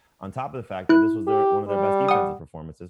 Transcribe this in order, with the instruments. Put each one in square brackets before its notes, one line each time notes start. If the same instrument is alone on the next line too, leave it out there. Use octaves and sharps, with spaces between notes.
[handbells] E4 F#6
[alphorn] G4
G3
[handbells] F#5 D#6